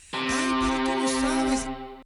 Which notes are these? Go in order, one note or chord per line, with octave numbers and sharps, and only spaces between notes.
C3